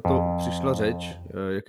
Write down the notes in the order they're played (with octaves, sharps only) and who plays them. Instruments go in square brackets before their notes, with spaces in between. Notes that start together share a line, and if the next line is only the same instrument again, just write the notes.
[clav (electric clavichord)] F2